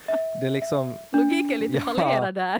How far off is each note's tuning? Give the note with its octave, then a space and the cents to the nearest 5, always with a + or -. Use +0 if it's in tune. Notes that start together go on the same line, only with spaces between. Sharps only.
E5 -30
E5 +5
D4 -35